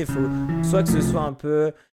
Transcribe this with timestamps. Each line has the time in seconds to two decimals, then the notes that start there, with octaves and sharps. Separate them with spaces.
0.09 C#3
0.49 E3
0.88 C#2 C3 F3 A3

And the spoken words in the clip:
Il faut soit que ce soit un peu